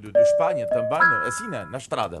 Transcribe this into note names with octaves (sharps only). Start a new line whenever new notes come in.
D5
D#5
B5 E6 F6 G#6